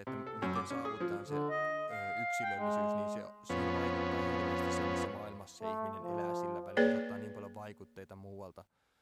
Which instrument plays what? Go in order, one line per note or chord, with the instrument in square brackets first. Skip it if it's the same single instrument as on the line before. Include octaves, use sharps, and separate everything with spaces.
[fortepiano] C3
A4
F#2
D6
C#4
G#4
F3
[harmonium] D3
D#5
F5
G5
G#3
[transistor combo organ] F2 B3 C#4
[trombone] A3
F3
[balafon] A#3 G#4 B4 C#5 D5